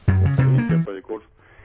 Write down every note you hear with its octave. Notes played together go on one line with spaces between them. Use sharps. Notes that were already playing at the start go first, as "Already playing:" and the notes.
F#2
C#3
C3
A#3
E3